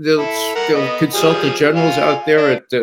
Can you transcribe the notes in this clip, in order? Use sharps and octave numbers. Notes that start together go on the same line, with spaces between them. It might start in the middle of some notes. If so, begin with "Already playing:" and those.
E4 A4
A#4 F#5
B3 D#5
F3 G3 G#4
F4 G#5
D4